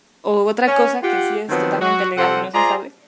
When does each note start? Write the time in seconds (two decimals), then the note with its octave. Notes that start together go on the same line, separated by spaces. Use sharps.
0.67 C#4
1.03 F4 G4 F#5
1.49 D#3 F3 F#3 B3 C4
1.81 F#3 F#4
2.17 C3 F3 C4 A4 C5 F#5
2.54 F4 G#4 C5 D5 A#5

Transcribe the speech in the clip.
o otra cosa que sí es totalmente legal y no es un fraude,